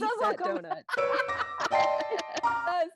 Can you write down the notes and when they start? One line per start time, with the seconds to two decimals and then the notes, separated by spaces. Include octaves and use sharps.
0.97 B4 C#5 E6 D7
1.28 D6 A#6
1.71 D5 D#5 G5 A5 C6 C7
2.43 A#5 D6 F6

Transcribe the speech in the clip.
does that donut. it does.